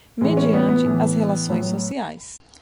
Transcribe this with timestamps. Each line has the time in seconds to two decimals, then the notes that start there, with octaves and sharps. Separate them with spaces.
0.21 A2 E3 G#3
0.37 C#4
0.53 B3
0.69 B3
0.85 A2 E3
1.49 A2 F#3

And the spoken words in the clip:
mediante as relações sociais.